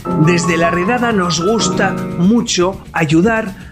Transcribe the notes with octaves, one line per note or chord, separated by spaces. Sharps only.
F2 C3 F3 G#3 C4 E6
D6
C#6
C#6
C6
D6
D#6
E6
C3 D#3 F#3 A#3 D#6
D#6